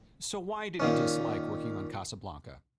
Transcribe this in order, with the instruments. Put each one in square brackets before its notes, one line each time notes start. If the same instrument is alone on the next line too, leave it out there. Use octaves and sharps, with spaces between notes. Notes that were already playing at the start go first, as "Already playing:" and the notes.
[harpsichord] A#2 D#3 C#4